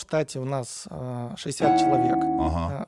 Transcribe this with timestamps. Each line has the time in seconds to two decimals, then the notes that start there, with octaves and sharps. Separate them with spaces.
1.60 D#2 C#4 E4 F#5